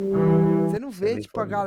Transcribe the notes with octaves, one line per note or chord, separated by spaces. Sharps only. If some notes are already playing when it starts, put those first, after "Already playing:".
Already playing: G3
E3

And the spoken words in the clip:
Você não é vê, meio tipo, a foda mesmo.